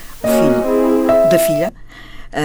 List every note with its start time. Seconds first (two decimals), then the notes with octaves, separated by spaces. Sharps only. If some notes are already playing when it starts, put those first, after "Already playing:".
0.24 A#3 C#4 F#4 D#5
0.66 C4 E4 G#4
1.09 E5